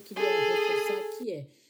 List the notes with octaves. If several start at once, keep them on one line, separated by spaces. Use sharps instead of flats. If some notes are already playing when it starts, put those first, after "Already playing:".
G#4 A4